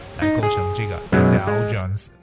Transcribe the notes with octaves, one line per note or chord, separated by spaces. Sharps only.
D#4
G#4
F#2 B2 F#3 G#3
G#3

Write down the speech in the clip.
来构成这个 The Dow Jones